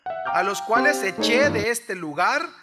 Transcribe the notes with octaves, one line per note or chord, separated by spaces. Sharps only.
E5 F#5
F5 G5 A#5 D6 F6 G6
C4 G4 F5 C6
A3 A#3 D#4 G#4 C#5
G2 E3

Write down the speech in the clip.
a los cuales eché de este lugar,